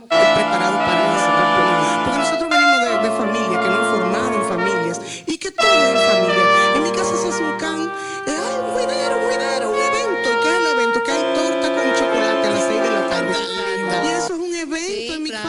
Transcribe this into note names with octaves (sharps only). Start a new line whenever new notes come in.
E3 A3 D4 F4 E5
F5
E5
D5
E5
F5
A#2 A3 C#4 F4 E5
D5
F5
C#5
A#4
A#2 G3 A#3 E5
E5
D5
C#5
A#4
G4
A2 F3 C#4 F4
A#4
C#5
A#4
F3 C#4 E4
A#4
A4
G4
A#4
A#4
E3 A#3 D4 F4